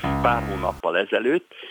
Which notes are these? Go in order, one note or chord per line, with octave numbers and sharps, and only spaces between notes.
C#2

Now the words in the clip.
pár hónappal ezelőtt,